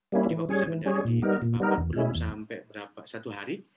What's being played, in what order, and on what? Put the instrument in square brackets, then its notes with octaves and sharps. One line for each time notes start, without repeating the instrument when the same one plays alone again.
[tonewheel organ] G3 A#3 C#4 E4
E3
G3 C#4 G#4 C#5
E3
G3 C#4 G#4 C#5
A#2
G3 B3 D#4 A#4
A#2
G3 B3 D#4 A#4
E2
B2 G#3 C#4 E4
E2